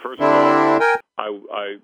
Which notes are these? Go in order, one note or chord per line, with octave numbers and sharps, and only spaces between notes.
D3 G3 C4 D4 E4
A#4 G5 G#5